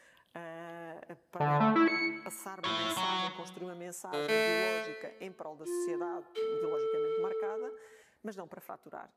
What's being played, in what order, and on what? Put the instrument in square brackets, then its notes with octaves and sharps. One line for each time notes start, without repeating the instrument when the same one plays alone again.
[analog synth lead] D3
A3
E4
C#7
[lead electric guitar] E4 C#5
F#3
[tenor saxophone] D3
A3
[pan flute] F4
A4